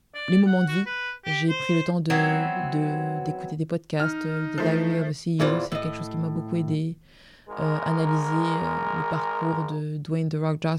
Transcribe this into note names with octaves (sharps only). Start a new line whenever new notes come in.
D5
F#5
F#4
B4
G4
C5
E3 F#3 B3 C4
D#4 F6
F3 A3
E2 A#2 E3 G3 F4 C5
A2 D#5
G#1 G#3 A#4